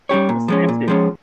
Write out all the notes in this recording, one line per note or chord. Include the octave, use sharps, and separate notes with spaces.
G3 C#4 G4 C#5
A#2
F3 G#3 C#4
A#2
F3 G#3 C#4